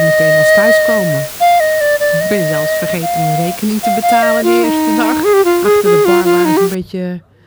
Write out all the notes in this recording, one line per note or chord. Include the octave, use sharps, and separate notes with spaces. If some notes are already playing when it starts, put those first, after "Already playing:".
Already playing: D#5
F5
D#5
D5
D5
D#5
F5
F5
F5
D#5
F4
D#4
G#4
G4
F4
G#4
G#4
F4
F4
D#4
G4